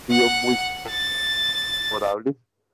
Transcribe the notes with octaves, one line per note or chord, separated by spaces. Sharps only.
F#5
A6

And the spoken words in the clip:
sido muy favorables